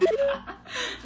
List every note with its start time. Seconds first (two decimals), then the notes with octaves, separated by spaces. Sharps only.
0.01 F#4
0.06 E5
0.12 A4
0.17 C#5